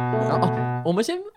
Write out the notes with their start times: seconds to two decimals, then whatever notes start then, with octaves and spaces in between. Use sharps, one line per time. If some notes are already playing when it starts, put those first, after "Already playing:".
Already playing: B2
0.13 A3
0.35 B2
0.57 B2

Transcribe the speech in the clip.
然后哦，我们先